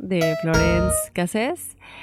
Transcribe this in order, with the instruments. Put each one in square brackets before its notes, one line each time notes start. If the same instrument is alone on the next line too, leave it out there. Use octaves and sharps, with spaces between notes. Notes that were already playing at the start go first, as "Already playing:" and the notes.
[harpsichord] E5
[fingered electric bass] G#1 D2 [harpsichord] A#4 [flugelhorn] D#5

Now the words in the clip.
De Florence Cassés,